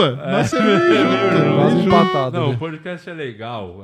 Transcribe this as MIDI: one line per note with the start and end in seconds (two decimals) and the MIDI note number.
0.52 1.68 76
0.87 1.93 46
0.87 1.93 55
0.87 1.93 61
1.90 2.22 66